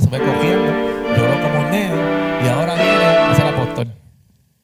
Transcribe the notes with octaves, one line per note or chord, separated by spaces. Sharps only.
D3 G3 A#3 D4
F3 A#3 D4 D5
E3 G3 D4
E3 A3 D4 E5